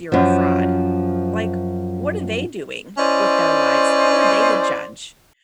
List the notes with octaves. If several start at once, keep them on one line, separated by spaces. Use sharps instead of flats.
F#2 F3
C#4 E4 C5 D5 D#5